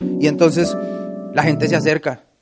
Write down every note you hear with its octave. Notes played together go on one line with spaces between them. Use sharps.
F3 F#3 B3 C#4 D4 E4
G3 G#3 D5 E5
B2 D#3 A3 D#4 E5
C3 G3 A3 C#4 A4 C5